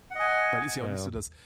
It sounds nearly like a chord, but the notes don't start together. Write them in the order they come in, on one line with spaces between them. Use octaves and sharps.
F#5 D#5 G#5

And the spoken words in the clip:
Weil ist ja auch Ja, nicht so, dass,